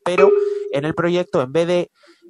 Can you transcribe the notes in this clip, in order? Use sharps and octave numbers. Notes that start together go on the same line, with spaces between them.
G4 G#4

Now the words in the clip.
Pero en el proyecto, en vez de